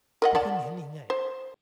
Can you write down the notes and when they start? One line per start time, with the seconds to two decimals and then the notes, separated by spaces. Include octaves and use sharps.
0.22 A#4 D#5 F#5
0.35 D5 F#5 A5
1.10 C5